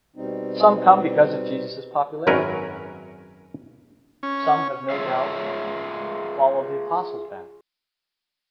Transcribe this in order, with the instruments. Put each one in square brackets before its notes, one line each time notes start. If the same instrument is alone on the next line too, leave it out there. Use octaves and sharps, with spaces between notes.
[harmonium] B2 G3 C4 D#4
[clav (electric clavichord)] G#1 F#2 F#3 C#4 A#4 B4
[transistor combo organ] C#4
[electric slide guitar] F4 G#4 C#5 E5 F5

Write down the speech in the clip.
Some come because of Jesus' popularity. Some have no doubt followed the apostles back.